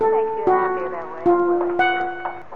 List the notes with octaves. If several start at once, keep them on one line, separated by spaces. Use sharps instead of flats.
A4
F#4
F4
F#5